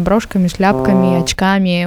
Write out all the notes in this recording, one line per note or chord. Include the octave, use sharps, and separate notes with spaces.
C3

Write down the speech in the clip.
брошками, шляпками, очками.